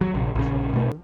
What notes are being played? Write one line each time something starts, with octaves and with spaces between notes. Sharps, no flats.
F#3
A#1
A#1 C#3
B2 A3